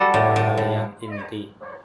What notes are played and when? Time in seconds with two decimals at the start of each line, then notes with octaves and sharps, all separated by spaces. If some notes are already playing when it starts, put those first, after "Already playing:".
Already playing: G3 F#4 A4
0.14 A2
0.36 A2
0.57 A2